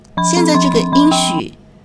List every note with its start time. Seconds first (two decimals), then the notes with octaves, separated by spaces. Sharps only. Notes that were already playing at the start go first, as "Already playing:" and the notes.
0.17 F3 B5
0.37 C4
0.54 F3 C6
0.74 F3
0.92 F3 B5
1.11 F3 G5